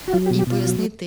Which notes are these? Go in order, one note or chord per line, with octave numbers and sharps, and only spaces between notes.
F#4
F#3 F4
G4
B2
G4
B2 F4
F#3